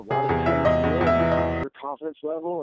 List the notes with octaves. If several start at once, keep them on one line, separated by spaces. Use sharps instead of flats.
C3 G#4
E2 G#4
E3 E5
E2 D#5
E2
E2
E5
E3
D#5
E2